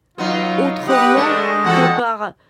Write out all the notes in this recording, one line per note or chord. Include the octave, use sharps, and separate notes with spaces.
F#3 B3 D#4 F4
G4 B4 D#5 F#5
G#3 A3 D4
E2 F#4 A4 F#5